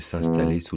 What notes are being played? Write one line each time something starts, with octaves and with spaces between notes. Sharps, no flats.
E2